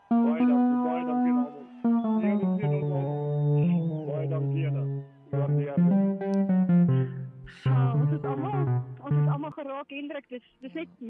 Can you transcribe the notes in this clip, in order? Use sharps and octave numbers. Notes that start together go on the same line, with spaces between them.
A#3
B3
A#3
A3
G#3
F#3
D3
D3
C#3
D3
F3
E3
D#3
D3
C#3
C#3
D3
F3
G3
G3
F#3
F3
C3
C3
D3
C#3
C3
C#3
B2
D3